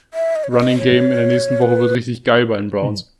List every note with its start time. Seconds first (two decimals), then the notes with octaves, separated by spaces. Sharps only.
0.14 E5
0.36 D#5
0.44 C#5
0.51 D#5
0.78 C#5
1.62 B4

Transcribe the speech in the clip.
Running Game in der nächsten Woche wird richtig geil bei den Browns.